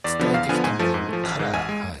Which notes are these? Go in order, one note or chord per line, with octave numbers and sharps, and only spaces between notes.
E2 D5
D3 F3 B3
E2 F5
D3 F3 B3 G#5
G#2 G#5
F3 A3
G#2
F3 A3
A1
G#2 G#3
A1 G#5
G#3